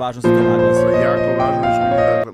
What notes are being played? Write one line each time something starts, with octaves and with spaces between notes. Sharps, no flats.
A#2 F3 C5
C5
C5
C#5
D#5
D#5
G5
F5
F5
C#5
D#5